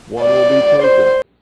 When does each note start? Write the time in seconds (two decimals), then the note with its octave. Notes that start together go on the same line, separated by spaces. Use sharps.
0.21 D5
0.82 C5